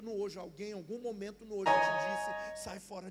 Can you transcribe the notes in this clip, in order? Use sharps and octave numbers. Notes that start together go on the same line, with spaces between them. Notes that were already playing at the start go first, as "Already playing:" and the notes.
C#5 D#5 G#5 A#5